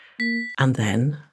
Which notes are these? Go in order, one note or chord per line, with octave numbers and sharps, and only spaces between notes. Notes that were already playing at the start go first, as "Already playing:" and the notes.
A#3 B6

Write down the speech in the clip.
And then